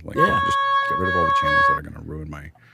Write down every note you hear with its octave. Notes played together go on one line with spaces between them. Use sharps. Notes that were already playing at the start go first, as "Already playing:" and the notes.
C#5
C#5
C#5
C#5